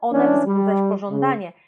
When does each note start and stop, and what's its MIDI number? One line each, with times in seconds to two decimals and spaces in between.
0.12 0.45 52
0.12 0.45 61
0.12 0.45 62
0.45 0.93 55
1.10 1.32 49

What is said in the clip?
one wzbudzać pożądanie,